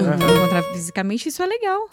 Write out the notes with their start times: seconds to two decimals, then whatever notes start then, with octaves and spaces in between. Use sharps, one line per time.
0.21 C#5
0.28 A#4
0.36 C#5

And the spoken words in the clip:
Uhum. encontrar fisicamente, isso é legal.